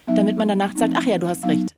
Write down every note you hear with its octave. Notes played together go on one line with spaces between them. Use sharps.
F#3 B3 D#4 E5
F3 A3 C4 D#4
F#3 B3 D#4 F5